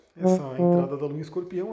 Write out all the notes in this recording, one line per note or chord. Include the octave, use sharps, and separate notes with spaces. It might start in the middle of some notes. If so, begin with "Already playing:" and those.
F#3
F3